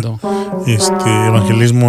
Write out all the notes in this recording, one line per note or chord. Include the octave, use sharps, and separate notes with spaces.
G3 G#3
F#3
F#3 G3
G3